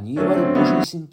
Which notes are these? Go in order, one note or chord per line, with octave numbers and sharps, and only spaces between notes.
D3 F#3 A3 C#4 D4
C4
D3 F#3 A3 B3 D4